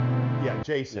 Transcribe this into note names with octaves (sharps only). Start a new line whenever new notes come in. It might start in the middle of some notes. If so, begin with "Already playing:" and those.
Already playing: G2 B2 D3 A3 C4 E4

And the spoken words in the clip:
Yeah, Jason.